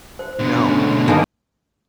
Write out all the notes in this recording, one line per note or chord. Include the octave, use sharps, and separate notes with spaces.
C5
B2 D3
A3 C#4
D#3 A#3 D#4 B4 G#5